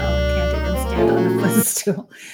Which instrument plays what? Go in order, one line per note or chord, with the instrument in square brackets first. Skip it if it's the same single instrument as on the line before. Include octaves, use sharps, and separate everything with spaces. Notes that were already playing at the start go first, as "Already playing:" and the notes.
Already playing: [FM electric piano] C#2 B2 F#3 A3 [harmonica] D4
[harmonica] D#4
D4
C4
A#3
[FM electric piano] A#2 F3 A3 C#4 [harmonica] G#3
[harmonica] G3
F#3
F#3
D#3 G3 A#3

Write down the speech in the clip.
all. Can't even stand on a footstool.